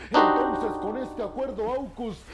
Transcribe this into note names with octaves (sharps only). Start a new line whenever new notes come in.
D4 D#4 F#4 G4 C5 D#5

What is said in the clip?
Entonces, con este acuerdo AUKUS